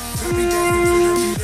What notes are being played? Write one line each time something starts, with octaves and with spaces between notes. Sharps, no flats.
F4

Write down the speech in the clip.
They'll be dancing to the beat